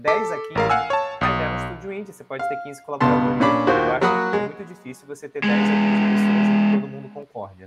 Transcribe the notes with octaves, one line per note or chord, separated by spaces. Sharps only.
A4 D6 B6
A1 A#4 F5
F5 F#5 G#5 E6
C#5 A5
B1 D#6
F5
C#2 G2 B2 B3 A5 C6
A#2 C#4 D4 B5 D6
D#2 D#3 F4 F#4 C5
F#3 A#3 F#4 F#5 B5 D#6
G#3
G#3 B3